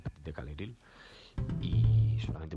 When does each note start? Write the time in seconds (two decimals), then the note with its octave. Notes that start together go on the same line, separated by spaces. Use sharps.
1.38 C3
1.49 E3
1.61 C3
1.72 A2
1.84 A2